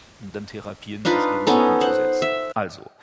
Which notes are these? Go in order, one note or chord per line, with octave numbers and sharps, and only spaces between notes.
D4 D#4 F4 B4
B3 C#4 D#4 A4
C5 F#5
E5